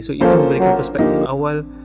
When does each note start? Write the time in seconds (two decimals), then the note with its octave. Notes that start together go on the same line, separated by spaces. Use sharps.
0.21 F3 A#3 C#4 F4 A4 C5
0.59 F#3
0.98 D3 F3 A#3 D#4 G4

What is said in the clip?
So itu memberikan perspektif awal